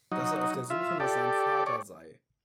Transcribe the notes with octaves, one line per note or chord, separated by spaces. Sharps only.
F#3 D#4
F4 E5
G4 A4 D5
C#5 D5